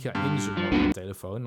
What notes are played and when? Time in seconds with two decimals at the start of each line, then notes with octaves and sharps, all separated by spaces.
0.15 G2
0.57 F3
0.72 C#2 F#3 A#3 B3 D4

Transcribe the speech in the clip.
ga inzoomen op mijn telefoon